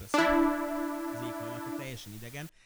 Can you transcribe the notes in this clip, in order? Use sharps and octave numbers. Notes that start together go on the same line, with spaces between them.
D4 E4